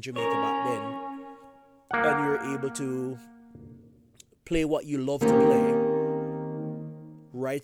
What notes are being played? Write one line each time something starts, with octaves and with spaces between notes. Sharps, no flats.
C#4 A#4 C#5
A#3 F#5
D#3 A#3 C4 C#4 G4 A#4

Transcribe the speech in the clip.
Jamaica back then, and you're able to play what you love to play right